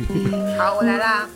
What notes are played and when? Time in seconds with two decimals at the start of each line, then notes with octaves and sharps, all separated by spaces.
0.10 G3
0.33 D#5
0.81 A#3
0.95 E6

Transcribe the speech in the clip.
好，我来啦。